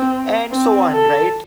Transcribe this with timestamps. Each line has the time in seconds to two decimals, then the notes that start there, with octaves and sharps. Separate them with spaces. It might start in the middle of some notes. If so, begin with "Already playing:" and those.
Already playing: C4
0.52 C4
0.93 A4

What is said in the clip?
and so on, right?